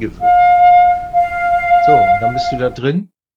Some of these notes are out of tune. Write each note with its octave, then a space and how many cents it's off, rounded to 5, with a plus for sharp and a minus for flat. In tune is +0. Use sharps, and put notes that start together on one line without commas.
F5 +30
F5 +0